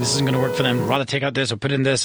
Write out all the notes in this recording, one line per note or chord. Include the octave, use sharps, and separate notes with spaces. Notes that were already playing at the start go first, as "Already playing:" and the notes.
Already playing: E1 E2 C#3 F#3
A#4
B4
C#3 F#3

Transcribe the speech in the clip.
This isn't going to work for them. Rather take out this or put in this.